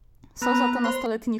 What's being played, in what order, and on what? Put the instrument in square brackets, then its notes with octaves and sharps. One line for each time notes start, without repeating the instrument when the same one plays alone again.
[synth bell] B3 [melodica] B4 A#5
[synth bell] C5 B5 [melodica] C6